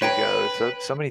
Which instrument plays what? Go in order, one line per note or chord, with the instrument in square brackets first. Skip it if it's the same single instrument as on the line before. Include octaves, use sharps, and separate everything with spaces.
[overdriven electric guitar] B4 [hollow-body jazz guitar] C#5 G5 A#5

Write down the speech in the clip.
you go. So so many